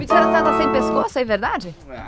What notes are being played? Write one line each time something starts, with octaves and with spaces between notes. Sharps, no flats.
A2 F#3 A3 D#5
E5
E5
D#5 E5